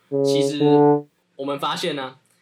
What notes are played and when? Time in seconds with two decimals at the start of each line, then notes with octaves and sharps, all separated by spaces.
0.12 C#3
0.60 D3